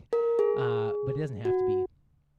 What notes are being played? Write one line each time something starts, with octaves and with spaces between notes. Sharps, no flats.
A#4
G#4
F#4